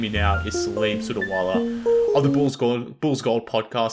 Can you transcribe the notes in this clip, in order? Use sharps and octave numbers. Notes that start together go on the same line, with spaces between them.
E2
F6
F4
C5
A3
A6
A#3
A#4
G#4
C#4